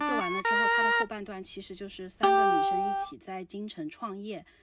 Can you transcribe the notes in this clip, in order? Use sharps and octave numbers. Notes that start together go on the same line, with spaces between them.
D4
C#6
A#4
G4